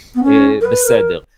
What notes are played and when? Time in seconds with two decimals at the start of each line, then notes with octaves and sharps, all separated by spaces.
0.15 B3
0.23 C#4
0.61 A#4
0.65 B4
0.86 A#4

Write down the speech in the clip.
אה, בסדר.